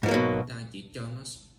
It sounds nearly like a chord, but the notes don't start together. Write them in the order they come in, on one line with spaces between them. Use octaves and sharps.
G#2 F3 A#3 F#3 B2